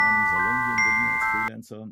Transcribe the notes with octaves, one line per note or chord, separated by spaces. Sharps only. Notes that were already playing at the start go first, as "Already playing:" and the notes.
Already playing: A5 D6 F#6 B6
C6 G6
C7
A5 E6 G6